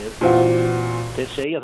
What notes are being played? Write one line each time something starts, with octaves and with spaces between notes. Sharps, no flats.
A#2 E3 C4 F4 F#4